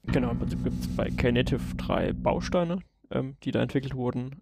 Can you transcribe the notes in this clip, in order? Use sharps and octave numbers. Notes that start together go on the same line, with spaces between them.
F1 B1 E2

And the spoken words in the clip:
Genau, im Prinzip gibt es bei Knative drei Bausteine, ähm, die da entwickelt wurden.